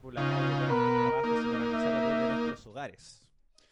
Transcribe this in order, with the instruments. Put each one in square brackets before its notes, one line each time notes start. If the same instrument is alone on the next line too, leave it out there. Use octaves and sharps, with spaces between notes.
[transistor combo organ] C#3 D#4 F4
[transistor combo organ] B2 B4 [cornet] A#4
[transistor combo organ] A#3 D#4
[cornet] E5